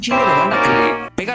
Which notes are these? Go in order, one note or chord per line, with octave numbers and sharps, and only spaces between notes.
C4 C#4 E4 G4 C5
A#3 C#4 D#4 F#4 A#4 D5